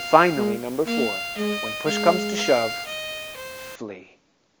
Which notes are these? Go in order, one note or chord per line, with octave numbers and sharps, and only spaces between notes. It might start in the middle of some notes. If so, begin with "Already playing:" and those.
Already playing: F5
G#3
A#3 F5
G#3 D#5
G#3 F5
F5
D#5
C5